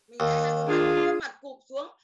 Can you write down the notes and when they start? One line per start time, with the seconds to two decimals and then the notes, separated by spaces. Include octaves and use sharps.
0.20 D#2
0.68 D4 F4 G#4